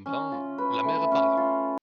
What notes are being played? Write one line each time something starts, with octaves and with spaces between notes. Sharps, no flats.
C#4
F4
B4
A3
C#4
F4